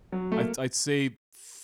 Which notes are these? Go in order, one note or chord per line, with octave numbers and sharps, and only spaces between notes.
F#3
A3
A#3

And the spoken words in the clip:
I I'd say